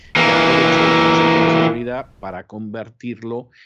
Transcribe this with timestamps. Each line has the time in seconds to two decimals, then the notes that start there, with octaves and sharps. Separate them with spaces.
0.16 E3 A#3